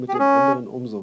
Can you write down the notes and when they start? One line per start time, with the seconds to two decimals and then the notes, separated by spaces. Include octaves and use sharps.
0.09 G4
0.14 G#4
0.19 C#4